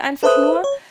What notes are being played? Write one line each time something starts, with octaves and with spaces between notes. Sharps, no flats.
A4 B4 C5 E5 D#6 F#6
C#5